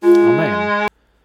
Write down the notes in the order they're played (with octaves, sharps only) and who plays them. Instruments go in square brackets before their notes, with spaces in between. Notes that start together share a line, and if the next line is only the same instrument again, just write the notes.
[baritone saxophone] G#3 [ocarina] F4